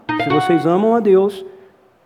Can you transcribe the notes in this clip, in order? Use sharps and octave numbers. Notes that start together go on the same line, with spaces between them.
D#4
F5
F#4